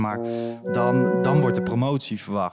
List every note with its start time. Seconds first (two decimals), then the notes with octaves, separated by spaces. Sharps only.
0.11 A#2
0.64 F#3 B4